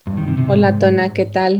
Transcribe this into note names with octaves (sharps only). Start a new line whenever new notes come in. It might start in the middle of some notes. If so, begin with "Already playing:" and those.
G2
D#3
C3
C3
G#2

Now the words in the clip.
Hola, Tona, ¿qué tal?